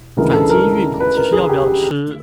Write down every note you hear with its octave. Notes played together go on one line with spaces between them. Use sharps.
D2 C#3 E3 G#3 A#4
A4
A#4
B4
A#4
G#4
G4
G4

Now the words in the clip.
转基因玉米其实要不要吃？